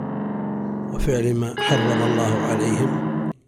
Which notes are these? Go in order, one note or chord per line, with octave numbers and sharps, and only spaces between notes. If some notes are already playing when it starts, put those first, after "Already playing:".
Already playing: F#2 C#3 G#3
G#4
E2 D#3 A3 D#4 A4